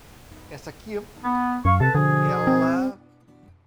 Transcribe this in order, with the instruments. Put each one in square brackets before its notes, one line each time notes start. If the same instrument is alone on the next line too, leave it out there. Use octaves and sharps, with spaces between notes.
[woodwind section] B3
[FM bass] F#2 [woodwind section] F5 C#6
[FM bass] C3 [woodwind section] A4 B4 A5
[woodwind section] B2 F3 G#4 [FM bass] D3
[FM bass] C4